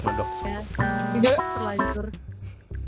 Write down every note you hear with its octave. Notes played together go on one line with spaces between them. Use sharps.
F#4 A5
B1 A2 G3 G#3 A#3 G5
E4 F#4
C4 E4 G4 A4 C#5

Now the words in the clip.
Madongsok Ya. terlanjur